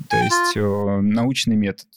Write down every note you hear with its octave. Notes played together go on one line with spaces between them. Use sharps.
G#5
G5
F4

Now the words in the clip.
То есть э, научный метод.